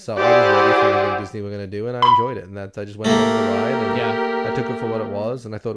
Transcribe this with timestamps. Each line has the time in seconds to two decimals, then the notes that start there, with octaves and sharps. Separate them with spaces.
0.18 E4 G4 G#4 C5 D5 F#5
2.02 B5
3.05 A3 A#3 G4 A#4